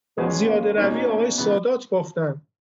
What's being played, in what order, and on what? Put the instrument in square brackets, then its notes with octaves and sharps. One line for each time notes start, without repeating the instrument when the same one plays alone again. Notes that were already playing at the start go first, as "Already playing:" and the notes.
[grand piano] E2 D#3 G#3 C#4 G#4 [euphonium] B2
[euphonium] A#3
[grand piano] B2 F#3 A#3 C#4 [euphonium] D#4
[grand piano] C#3 E3 B3